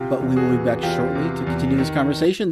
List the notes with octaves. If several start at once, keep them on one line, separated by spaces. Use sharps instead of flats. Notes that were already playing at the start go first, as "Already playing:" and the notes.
Already playing: C3 F4 G4
E2
F#4 G#4
E3
E2 F4 G4
C3
E2
D#3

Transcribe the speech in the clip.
but we will be back shortly to continue this conversation.